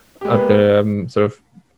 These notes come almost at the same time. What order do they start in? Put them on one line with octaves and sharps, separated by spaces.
G4 G#3 B4 B3 A#3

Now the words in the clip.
at their um, sort of